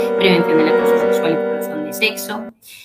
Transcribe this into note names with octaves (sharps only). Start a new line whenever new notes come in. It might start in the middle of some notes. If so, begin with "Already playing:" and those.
Already playing: G3 A#3 B3 C#4 A#4
F#3 A#3
F#3 A#3
A#3
G3 B3
A#3 C#4
G3 B3